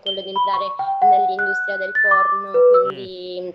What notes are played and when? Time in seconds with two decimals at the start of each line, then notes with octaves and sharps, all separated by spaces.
0.06 G7
0.36 B5
0.54 C#6
0.79 G5
1.02 F#5
1.39 F#6
1.95 A6
2.11 D6
2.54 B4
2.74 E6